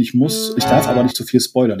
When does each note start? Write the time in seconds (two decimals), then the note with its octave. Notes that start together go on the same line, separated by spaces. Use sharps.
0.24 A3
0.60 A1 C#3 C#4 F#5 A5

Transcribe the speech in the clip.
Ich muss, ich darf aber nicht zu viel spoilern.